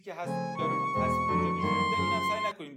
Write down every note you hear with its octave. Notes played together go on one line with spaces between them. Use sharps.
C#3 F3 A3 C4 G#5
C3 D#3 G3 A#3 C#6
E2 B2 G#3 C4
F2 D3 F#3 A3
F#2 D#3 G3 A#3 C6
F#2 C#3 F3